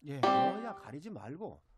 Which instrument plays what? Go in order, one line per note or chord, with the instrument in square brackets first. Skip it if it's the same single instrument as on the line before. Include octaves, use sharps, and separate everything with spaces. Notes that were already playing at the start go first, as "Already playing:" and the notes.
[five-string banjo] G3 C4 G4